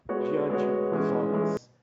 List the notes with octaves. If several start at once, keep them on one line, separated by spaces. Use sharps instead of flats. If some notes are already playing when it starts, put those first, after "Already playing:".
G#3 B3 F#4 C#5
G#3 B3 F#4 C#5
E3 G#3 C#4
E3 G#3 C#4